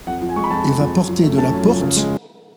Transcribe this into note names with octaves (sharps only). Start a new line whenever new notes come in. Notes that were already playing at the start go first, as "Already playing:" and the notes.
F2 F#5
F3
G#5
G#3 C#6
B5
F2 A5
F2
F3
F#2
F3
A3
C#4 A5
F#2
F3
C#3
G#3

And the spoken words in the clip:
et va porter de la porte